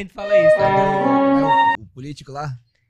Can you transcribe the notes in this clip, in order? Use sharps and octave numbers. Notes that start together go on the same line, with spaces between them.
D#5
G3
C#4
A#5